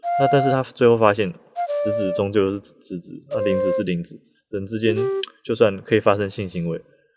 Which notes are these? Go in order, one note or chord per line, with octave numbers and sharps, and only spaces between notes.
F5
F5
D5
D5
C5
F4
G4